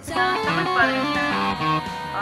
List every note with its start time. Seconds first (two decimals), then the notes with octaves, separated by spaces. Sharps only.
0.17 F#4
0.36 A4
0.47 E3
0.66 F#4
0.82 C4
1.03 D4
1.31 G2
1.60 D#3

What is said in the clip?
Está, está muy padre, está.